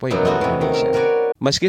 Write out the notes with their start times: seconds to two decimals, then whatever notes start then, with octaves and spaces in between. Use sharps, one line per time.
0.10 F#2 B2 E3 F#3 D#4 F#4
0.25 G#3 A3 B3 F#4
0.41 C3 E3
0.61 D#3
0.74 A#4
0.93 F#4 A#4 B4 C#5 D5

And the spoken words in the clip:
poin dari Indonesia. Meski